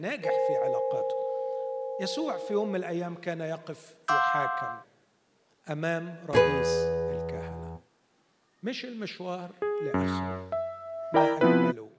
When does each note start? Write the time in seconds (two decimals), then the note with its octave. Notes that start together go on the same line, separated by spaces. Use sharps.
0.22 A#4 C5 G#5
4.08 F5 F#5 C6 D6 E6 G6
6.33 E2 G#4 B4
9.62 G#4
9.94 F#2
10.52 E5
11.14 E4 A#4 D5 G5 A#5
11.41 F3 B3 C4 E4 B4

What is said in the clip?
ناجح في علاقاته. يسوع في يوم من الأيام كان يقف يحاكم أمام رئيس الكهنة. مش المشوار لآخره ما أجمله